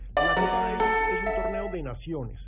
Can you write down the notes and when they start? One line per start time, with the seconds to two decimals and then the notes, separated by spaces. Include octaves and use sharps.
0.17 D5
0.37 F#3
0.80 A4
1.26 E5